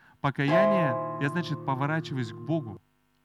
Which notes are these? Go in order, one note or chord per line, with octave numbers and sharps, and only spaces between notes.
A#2 D#3 E4 C5 G#5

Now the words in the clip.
покаяние, я, значит, поворачиваюсь к Богу.